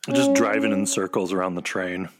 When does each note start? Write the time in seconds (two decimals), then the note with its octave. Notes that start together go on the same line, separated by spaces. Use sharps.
0.09 C#4
0.50 C#4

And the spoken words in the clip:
Just driving in circles around the train.